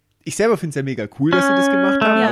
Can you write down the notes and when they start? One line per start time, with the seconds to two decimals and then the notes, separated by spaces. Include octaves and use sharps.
1.33 C#4
2.01 A3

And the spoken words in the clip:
ich selber finde es ja mega cool, dass sie das gemacht haben. Ja.